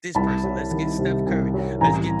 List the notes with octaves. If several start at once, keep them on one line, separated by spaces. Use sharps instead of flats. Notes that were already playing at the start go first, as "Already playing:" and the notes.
C2 A5 B5
F#3
D#3
C3
C2
F#3
A1 G#5 A#5